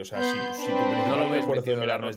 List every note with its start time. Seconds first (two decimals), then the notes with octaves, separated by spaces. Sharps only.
0.15 B3 C6 G6
0.57 C4 D4 B4 C5